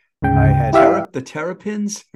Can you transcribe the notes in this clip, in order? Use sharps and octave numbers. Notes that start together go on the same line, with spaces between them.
D2 G#2 C#3 G5
E4 G4 E5 F5